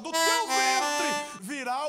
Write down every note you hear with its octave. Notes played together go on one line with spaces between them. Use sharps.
E4
C4
D4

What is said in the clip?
do teu ventre, virá